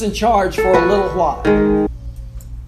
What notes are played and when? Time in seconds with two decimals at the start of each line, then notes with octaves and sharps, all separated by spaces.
0.58 A4
0.73 F#4 B4
1.45 D#3 G#3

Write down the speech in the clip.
in charge for a little while.